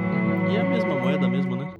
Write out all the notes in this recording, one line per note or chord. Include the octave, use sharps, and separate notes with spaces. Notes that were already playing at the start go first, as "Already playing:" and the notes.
Already playing: A2 E3 F#3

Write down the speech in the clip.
Uhum. E é a mesma moeda mesmo, né?